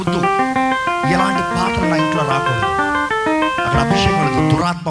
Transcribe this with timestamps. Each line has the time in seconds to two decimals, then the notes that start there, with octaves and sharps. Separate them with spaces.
0.07 F3
0.23 G4
0.39 C4
0.56 C4
0.72 C5
0.87 F4
1.03 C4
1.19 C5
1.35 F4
1.51 A#3
1.67 A#4
1.83 D#4
1.99 C5
2.15 A4
2.31 F4
2.46 C5
2.62 G4
2.79 D4
2.95 C5
3.11 A4
3.26 D#4
3.42 C5
3.58 F4
3.74 A#3
3.91 G3
4.06 G4
4.23 C4
4.38 D#3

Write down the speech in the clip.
వద్దు. ఇలాంటి పాటలు నా ఇంట్లో రాకూడదు. అక్కడ అభిషేకం లేదు దురాత్మ